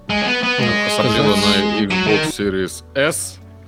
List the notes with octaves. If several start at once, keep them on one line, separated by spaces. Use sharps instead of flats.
G#3
C#4
B3
B3
G#3
F#3
D#3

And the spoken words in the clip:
асабліва на Xbox series s.